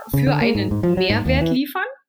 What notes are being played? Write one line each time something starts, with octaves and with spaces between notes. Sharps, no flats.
C#3
D3
A#3
G#2
G#2
F3
F#3
G#2
D#2
E3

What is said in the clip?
für einen Mehrwert liefern?